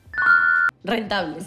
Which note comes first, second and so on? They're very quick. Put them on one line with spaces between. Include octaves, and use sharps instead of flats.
A6 F#6 C#6 F6